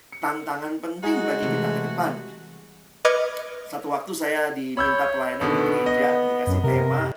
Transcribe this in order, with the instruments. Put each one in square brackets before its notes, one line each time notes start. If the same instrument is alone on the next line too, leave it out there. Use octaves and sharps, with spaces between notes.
[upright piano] C#7
[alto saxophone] G#3 [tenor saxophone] F#4 [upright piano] D#5 G#5 A#5
[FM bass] C3 [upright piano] E3 G3 A3
[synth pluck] B4 D#5 D6 F6 G#6 C#7
[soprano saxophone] C#5 [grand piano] B5 E6 G6
[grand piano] B2 D3 D#3 [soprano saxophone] B3
[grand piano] D#5
[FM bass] F#2
[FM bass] C3 [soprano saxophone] A#4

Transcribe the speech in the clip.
tantangan penting bagi kita ke depan satu waktu saya diminta pelayanan di gereja, dikasih tema.